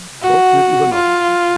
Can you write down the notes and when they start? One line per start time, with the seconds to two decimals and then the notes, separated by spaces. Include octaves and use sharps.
0.22 F#4
0.93 F4